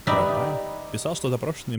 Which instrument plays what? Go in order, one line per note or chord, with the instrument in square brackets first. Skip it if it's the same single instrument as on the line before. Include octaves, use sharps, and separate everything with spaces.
[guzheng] D#4 G4 B4 D5 E5